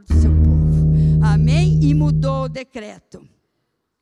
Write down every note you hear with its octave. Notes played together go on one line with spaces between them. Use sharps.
F#1 D#2